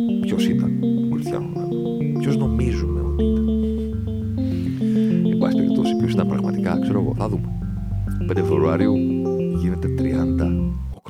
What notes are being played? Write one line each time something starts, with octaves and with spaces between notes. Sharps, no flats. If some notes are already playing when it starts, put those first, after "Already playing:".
Already playing: A#3
G3
G3
A#3
C3
C3
A#3
A#3
D3
F4
F3
F4
A#3
A#3
D3
F4
A3
D2
F3
D2
D2
D2
A3
D2
A3
A3
A3
G2
A3
G2
C4
F3
C3
A3
A3
F3
A3
C4
A3
A3
F4
A#2
G3
G3
F4
G3
C4
A#2
G1
F3
G1
G1
G2
G1
G1
G2
F3
G4
F3
C4
C4
F3
F3
G4
F3
E2
E2
C3
C4
C4
E2
F3
C2